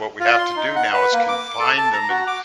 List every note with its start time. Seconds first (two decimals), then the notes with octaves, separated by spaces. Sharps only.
0.20 F4
0.38 C6
0.56 D#4
0.76 F#5
0.93 B4
1.13 A#3
1.28 D6
1.60 A4
1.78 A5
1.93 A#5
2.09 F#4
2.27 D6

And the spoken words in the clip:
What we have to do now is confine them and,